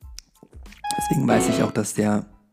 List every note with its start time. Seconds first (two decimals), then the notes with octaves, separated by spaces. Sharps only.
0.84 G#5
1.30 F2 C#4 F#4 A4 B4
1.49 E5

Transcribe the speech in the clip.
Deswegen weiß ich auch, dass der